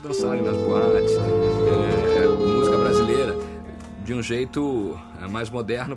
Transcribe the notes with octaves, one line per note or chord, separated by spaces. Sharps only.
G4
E3 G#3 B3 E4
G2 A4
E3 G#3 B3 E4
A1
G2 D3 F3
A1 A4
G2 D3 F3 G#4
D#2 A4
A4
D3 G3 C4 E4
G#4
D#2 G#4
D3 G3 C4 E4
D#2